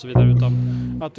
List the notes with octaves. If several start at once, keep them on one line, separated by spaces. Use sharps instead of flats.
B1